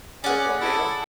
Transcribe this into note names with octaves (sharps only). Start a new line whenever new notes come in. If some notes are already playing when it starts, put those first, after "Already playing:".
C#4 G#4 D5 F#5
E4 A4